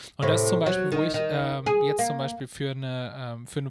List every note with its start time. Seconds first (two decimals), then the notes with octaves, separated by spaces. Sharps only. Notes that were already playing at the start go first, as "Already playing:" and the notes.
0.22 A2 C3
0.66 F#3
0.92 D#3
1.14 D#3
1.66 G#4
1.99 A#3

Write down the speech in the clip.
Und das zum Beispiel, wo ich ähm, jetzt zum Beispiel für eine ähm, für ein